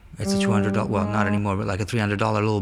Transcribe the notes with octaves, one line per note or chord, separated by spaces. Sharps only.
G3
G#3